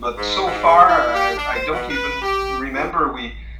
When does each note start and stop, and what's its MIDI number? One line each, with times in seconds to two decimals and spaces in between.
0.18 0.42 44
0.46 0.84 44
0.87 1.15 64
1.15 1.34 67
1.38 1.51 62
1.53 1.66 72
1.72 1.87 47
1.90 2.18 71
2.21 2.58 67
2.75 2.87 41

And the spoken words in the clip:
But so far i, I don't even remember we